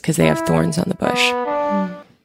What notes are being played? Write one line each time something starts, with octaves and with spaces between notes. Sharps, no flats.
E4
B3
D4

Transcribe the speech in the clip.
because they have thorns on the bush. Mm.